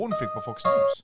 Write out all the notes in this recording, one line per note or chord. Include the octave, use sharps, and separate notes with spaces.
D#5
C#5 D#5 F5